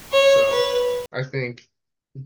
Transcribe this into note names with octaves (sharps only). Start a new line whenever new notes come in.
C#5
B4